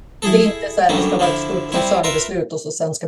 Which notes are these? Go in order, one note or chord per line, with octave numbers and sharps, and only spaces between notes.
E4 G#4 A4
F#2 D3 F#3 G3 A3
D3 F3 E4
G3 C4 E4
F4 A#4 B4 E5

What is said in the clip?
Mm. Det är inte så att det ska vara ett stort koncernbeslut och så sen ska